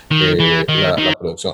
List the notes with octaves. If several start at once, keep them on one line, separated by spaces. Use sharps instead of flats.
D#3
E3
D#3
D#3